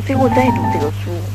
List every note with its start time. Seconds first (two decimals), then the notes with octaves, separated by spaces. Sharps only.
0.14 A#2 G5
0.31 C4 A5
0.48 G3 A#5
0.64 A#2 A5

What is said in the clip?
所以我再读这个书，